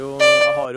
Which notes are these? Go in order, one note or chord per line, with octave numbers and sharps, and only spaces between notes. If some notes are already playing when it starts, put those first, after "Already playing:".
D5